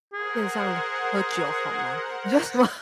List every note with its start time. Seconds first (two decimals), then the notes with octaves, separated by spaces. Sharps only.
0.13 G#4 A#4 C5 F#5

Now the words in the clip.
线上喝酒好吗？我说什么？